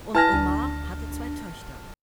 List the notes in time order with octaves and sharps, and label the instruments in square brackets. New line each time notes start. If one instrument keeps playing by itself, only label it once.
[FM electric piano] E4 B4 G#5 [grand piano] A5 F6 A#6
[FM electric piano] D2 D4